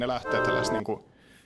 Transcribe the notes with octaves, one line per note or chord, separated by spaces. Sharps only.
B2 G3 D#4 A4 C5
A3 E4